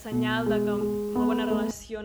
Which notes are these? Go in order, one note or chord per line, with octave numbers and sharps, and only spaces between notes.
B2
G#3
G#3
B3
A3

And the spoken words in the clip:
senyal de que molt bona relació